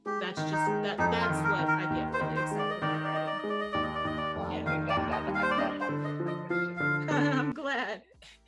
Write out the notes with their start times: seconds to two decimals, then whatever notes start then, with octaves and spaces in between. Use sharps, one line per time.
0.06 G#3 G4
0.37 D#3
0.52 D#4
0.67 G#3
0.98 F2 D#4
1.21 F4
1.29 D#3
1.44 A#4
1.59 D#3
1.67 A#4
1.90 D#2
2.13 C5
2.21 D#3
2.36 C5
2.51 G#3
2.59 D5
2.70 D#5
2.82 D#3 D5
2.93 D#5
3.04 D5
3.13 D#4 D#5
3.27 D5
3.38 D#5
3.44 G#3
3.49 D5
3.61 D#5
3.72 D#2 D5
3.84 D#5
3.95 D5
4.05 D#2 D#5
4.17 D5
4.35 F1
4.66 D#3 F5
4.90 D5
4.97 D#2
5.12 D#5
5.27 G3
5.35 F5
5.43 C5
5.51 D5
5.58 D4 D#5
5.80 C5
5.89 D3
6.04 D#5
6.20 F3
6.27 D#5
6.50 F3 F5
6.77 D3 F5
7.11 D3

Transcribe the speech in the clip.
that's just that that's what i get really excited about writing. Well yeah. i think that that that answers my question. I'm glad